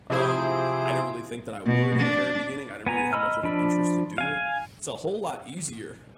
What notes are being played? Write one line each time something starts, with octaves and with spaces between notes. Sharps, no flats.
C3 F3 E4 G#4 C5 D7
B2
D4
B3 G#5 A#5
D#5 B5 E6 F6
F3 D4 B5
F5 G#5